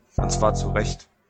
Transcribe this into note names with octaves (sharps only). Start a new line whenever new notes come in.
F1 F2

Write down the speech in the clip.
und zwar zu Recht.